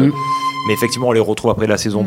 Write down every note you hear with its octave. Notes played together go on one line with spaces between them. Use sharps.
C#3 C6